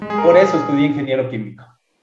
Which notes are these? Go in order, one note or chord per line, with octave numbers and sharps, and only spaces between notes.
G#3
G#4
A#4
G#4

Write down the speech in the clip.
por eso estudié ingeniero químico.